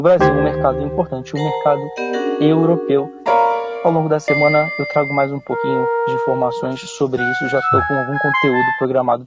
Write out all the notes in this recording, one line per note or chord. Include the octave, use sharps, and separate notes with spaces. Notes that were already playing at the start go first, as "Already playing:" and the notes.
D2 D#3 G4 C5 G#6
A#4 C5 F#5 A5 A#5
B3 G4 A#4 D5 D#5 F#5
C#4 D4 F#4 G#4 A#4 F#5
A#4 C#5 D5 F5 A#5 B5
D5 C7
A#4
F#5
E6
G#5
G#5
C6
A5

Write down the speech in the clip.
Brasil, um mercado importante, o um mercado europeu. Ao longo da semana eu trago mais um pouquinho de informações sobre isso, já estou com algum conteúdo programado